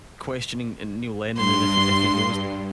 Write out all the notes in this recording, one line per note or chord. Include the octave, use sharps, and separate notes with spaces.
G2 C6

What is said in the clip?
questioning Neil Lennon and if he, if he knows,